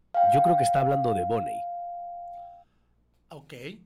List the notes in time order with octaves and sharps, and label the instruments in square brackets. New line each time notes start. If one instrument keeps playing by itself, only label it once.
[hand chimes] F5 G5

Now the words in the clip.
Yo creo que está hablando de Bonnie. Ok.